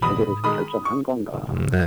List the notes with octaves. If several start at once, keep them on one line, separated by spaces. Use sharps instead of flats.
E2 B5 D#6
D#3 G#3 B5 D#6
C#6